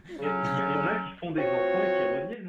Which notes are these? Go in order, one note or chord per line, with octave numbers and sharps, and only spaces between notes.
C#3 F#3 C#4
F3 C4 F#4 C#5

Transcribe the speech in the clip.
Il y, en a qui font des enfants et qui reviennent.